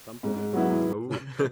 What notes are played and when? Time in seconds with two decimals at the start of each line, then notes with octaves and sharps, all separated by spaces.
0.23 G#2
0.53 F#3 B3 E4